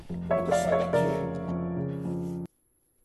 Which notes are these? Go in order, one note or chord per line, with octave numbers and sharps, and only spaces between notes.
F1
C#5 E5
F1
D5 F5
F1
C#5 E5
C#3 A#4 D5
F1
F2
C#3
F2